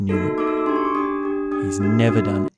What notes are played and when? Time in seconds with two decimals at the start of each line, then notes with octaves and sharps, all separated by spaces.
0.09 A#3 D#4 F#4 A4
0.38 A#3 D#4 F#4 A4 D6
0.47 E6
0.57 D6
0.66 D4 G4 C6
0.76 C#6
0.85 D6
0.95 D4 G4 D#6
1.23 D4 G4
1.52 D4 G4 D#6
1.80 A#3 D4 F#4
2.09 A#3 D4 F#4 D#6